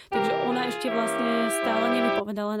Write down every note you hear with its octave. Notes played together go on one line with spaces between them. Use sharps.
C3 E3 A#3 G4 A#4
F4 G#4
E3 A#3 C#4 E4 G4
C3 G3 C4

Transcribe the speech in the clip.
Takže ona ešte vlastne stále nevypovedala